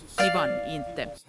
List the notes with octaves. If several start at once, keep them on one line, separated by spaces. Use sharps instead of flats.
D5 F5 F6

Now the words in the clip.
ni vann inte.